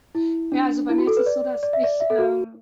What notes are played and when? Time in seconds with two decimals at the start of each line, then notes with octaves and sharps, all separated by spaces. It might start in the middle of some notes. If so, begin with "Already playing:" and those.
0.15 E4
0.52 D4
0.89 E4
0.98 F#4
1.07 A4
1.17 B4
1.26 D5
1.63 D5
1.73 E5
1.84 D5
2.00 E5
2.10 A4
2.18 F#4